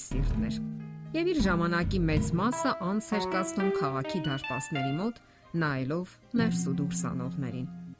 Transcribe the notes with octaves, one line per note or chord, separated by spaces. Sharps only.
D#1
D#3 A3
G3
F#1 D#4
B2 D#3
E4
F#3
E4
G4
D#4
F#6
A5
F5
B2 F3 C4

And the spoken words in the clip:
սիրտն էր։ Եվ իր ժամանակի մեծ մասը անց էր կացնում քաղաքի դարպասների մոտ, նայելով ներս ու դուրս անողներին։